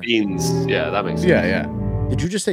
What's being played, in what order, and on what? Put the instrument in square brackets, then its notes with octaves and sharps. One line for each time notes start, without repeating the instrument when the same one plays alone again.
[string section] E2 B2 G3 C#4
E2 B2 A3 D4
A1 G2 D3